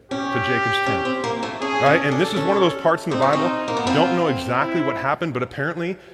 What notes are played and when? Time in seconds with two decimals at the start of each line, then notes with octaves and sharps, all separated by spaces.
0.11 C#4 G4
0.86 C#4
1.05 C4
1.24 A#3
1.43 A3
1.61 C#4 G#4
1.86 C#4
1.99 A4
2.11 D4
2.36 C#4
3.11 C4 D#4
3.22 C#4
3.33 C4
3.68 A#3
3.77 B3
3.87 C4 F4
4.61 E4